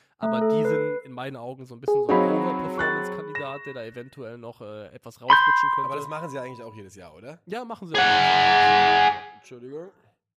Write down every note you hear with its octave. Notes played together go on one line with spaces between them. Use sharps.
A3
A4
B4
G#4
F#3 C4 D#4 F#4 G#4 C#5 F5 B5
C#6 F#6 A6
A#6 E7
B5 C6 G6
G#4 F#5